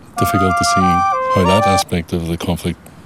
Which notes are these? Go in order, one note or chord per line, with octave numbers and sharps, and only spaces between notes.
F5 D6
D#6
D6
D6
G5
C5
C6
D5 A#5
G5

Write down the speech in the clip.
difficult to see how that aspect of the conflict